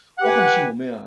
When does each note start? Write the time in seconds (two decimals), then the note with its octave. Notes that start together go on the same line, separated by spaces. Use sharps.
0.17 F#5
0.20 G4
0.23 B4
0.26 G#5